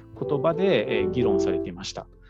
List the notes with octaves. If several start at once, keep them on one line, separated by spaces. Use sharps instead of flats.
B2 F#3 G4 B4
A2 F#3 F#4 A4
B2 G3 F#4 A4
A2 F#3 E4 G4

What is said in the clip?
言葉で議論されていました。